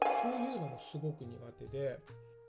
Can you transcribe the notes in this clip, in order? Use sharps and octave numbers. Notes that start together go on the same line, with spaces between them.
F5 G#5